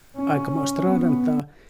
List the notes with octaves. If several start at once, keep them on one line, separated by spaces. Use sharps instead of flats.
C#4
C#4
B3